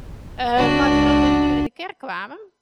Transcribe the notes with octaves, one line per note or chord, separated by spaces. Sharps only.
C#2 D4 F#4